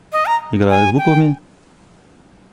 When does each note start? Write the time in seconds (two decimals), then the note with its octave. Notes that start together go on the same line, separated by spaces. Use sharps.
0.12 D#5
0.26 A#5
0.70 G#5
0.98 G5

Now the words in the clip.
Игра с буквами.